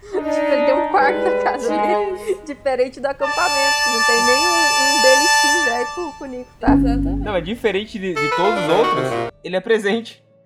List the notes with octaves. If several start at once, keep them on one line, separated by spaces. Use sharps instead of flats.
D4 D#4
G3 G#3 B4
G#3
D5 A5
G1 C#4
A4
B4
F4
D4
D#3
F#4
C3
A#2